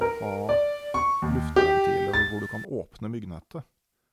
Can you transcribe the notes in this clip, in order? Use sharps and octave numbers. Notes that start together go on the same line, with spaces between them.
A#4
D5
C#6
D#2
G4
A6